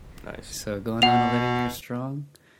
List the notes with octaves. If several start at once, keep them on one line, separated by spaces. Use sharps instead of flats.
B2 F#5 F7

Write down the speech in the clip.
Nice. So going on 11 years strong.